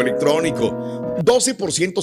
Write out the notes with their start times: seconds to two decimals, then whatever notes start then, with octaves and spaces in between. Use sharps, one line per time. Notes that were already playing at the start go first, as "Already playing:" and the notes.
Already playing: C#3 G#3 B3 B4 D#5
0.43 B2 A#3 E4
1.03 F#3 C#4 B4 D#5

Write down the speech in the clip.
electrónico. 12%